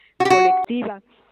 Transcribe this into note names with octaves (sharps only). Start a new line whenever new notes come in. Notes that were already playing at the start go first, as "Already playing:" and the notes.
F#4
G4
F#4